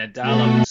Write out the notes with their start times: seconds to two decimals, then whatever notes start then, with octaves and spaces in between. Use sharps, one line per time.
0.21 B2 A3 F#4 A4